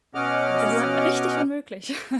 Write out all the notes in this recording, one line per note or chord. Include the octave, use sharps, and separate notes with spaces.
B2 C#4 D#5 F#5 D6 F6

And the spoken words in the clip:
Das es ist halt richtig unmöglich.